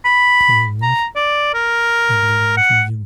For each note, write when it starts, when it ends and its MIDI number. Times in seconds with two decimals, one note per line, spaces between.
0.05 0.66 83
0.82 1.06 82
1.16 1.49 74
1.54 2.55 70
2.57 2.82 78